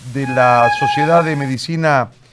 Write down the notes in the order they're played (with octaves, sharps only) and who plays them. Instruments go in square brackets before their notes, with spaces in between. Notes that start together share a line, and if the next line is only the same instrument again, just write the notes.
[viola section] G#5